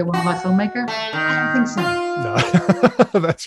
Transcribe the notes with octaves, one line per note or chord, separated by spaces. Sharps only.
F#4
A3
D#3
F4